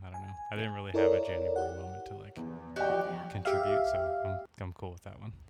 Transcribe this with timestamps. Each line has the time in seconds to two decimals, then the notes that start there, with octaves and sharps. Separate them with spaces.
0.14 G#5
0.94 E4 A4 A#4 C#5 D5
1.56 G4 F#5
2.37 E2
2.76 F#4 G4 D5 D#5 G5
2.90 F3
3.45 G4 E5 F5